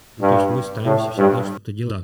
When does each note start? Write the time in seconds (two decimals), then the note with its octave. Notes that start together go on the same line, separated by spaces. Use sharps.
0.22 G2
0.86 A2
1.18 G2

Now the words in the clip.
Ну, то есть мы стараемся всегда что-то делать да.